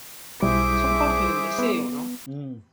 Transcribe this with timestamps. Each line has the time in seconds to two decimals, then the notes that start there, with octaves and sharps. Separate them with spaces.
0.42 B1 G3 E4 G#4 C5 E5 D6
1.59 B3